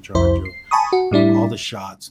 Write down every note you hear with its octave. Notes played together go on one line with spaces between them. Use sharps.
C2 F2 E4 C5
C7
G#5 A5 B5 C#6 D#6
F#4
A2 G3 D4 E4